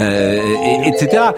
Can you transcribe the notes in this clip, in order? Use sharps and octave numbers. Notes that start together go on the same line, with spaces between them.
D5 D#5
C6
C4 A4 F5 G5 G#5
A4 B4 C5 E5
A4 B4 D5 F#5